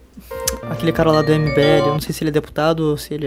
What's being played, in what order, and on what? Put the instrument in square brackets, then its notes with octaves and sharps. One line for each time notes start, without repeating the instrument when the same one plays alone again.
[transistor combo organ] A#4 C5
A#2 D5
[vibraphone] A#4
C#5
F4 C#5 G5
F#5 C6